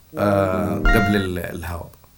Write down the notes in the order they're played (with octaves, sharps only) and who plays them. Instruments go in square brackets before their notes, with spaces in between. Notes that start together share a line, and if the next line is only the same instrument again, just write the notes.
[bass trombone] D#3
[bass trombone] D#2 [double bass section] G#2 G3
[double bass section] G2 [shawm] F5 [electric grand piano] F6 A#6